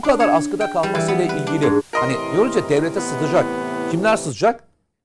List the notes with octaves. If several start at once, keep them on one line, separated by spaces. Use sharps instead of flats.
D4
C#5
G5
G3
E3
B3
B4
D4
G#2
A2 C3 E3 A#4 D#5 C6
B3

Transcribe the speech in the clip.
kadar askıda kalmasıyla ilgili hani diyoruz ya devlete sızacak. Kimler sızacak?